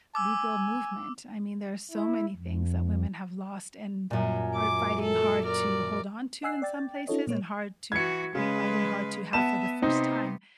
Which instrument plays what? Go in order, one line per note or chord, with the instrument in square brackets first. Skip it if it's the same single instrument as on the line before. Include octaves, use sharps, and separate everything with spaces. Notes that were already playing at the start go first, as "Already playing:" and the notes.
[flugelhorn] G#5 [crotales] D6 E6
[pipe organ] E4
F2
[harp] F#2 A#2
[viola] D6
A4
A#4 D5
[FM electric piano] D#5 F#5 G#5 E6 F#6 C7
D5 G5 A6
C#4 D#4 F4 A4 C#5 D#5
A#2 A#3 C#5
[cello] E3 F#4 [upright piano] G#6 C#7
[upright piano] C#3 [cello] G#3 B4
[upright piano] B3 A5 E7 [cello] E5
[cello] C3 B3 [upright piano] C4 D#4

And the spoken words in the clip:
legal movement. I mean, there are so many things that women have lost and are fighting hard to hold on to in some places and hard to fighting hard to have for the first time